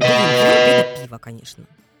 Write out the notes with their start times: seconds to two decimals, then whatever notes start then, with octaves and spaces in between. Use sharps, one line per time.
0.02 B4 D#5